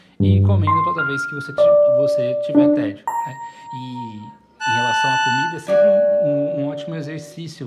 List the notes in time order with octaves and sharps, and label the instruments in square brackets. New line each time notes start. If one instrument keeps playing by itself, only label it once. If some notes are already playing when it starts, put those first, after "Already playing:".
[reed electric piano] G2
C6
F6
D5
D4
[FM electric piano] A#5
[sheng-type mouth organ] A5 F#6
[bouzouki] F#4 D5 G#5